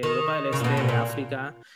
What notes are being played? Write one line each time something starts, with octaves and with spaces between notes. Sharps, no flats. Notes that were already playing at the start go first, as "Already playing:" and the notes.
D#3
C#3
A#2
B2
A#2
A#2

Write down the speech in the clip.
Europa del Este, de África,